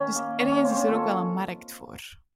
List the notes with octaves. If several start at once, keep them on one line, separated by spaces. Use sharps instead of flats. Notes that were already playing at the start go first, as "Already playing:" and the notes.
Already playing: D#3 C#4
A#3
D#3 C#4
C#4
A#3 C4
C#4
D#3 F4
A4